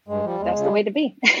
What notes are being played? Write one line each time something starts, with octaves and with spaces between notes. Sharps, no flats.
G2 G#3
F3 G3
E2 G#3
C#3 F3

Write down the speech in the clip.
That's the way to be.